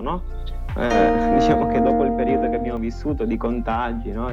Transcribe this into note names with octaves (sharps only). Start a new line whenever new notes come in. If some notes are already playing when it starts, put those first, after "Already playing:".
A#3 D#4 A#4 F5